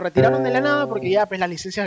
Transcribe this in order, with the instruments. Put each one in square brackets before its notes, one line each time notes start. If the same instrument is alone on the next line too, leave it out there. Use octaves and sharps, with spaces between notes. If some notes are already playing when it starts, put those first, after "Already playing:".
[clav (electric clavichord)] C3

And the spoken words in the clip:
retiraron de la nada porque ya pues, las licencias